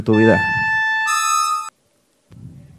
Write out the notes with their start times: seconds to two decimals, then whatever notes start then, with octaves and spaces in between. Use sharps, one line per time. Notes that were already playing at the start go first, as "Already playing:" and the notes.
0.12 A5
1.07 D#6 E6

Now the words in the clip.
tu vida.